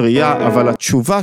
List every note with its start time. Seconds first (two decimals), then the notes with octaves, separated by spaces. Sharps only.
0.16 B2 B3 D#4
0.39 G#3 A3 B3 E4 G#4